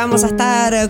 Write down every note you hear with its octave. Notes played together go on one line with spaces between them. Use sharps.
G#3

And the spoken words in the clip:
vamos a estar